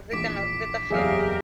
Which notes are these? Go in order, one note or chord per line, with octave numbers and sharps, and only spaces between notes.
A#1 E3 D6 B6 D7
F#1 E2 G4 G#4 A#4 E5 F5